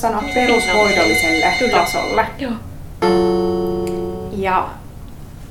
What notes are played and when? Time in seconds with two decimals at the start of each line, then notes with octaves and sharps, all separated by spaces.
0.23 F#5 C7
3.02 F#3 F4 A4